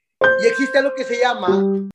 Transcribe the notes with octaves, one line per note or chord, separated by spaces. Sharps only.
C5 G6
G3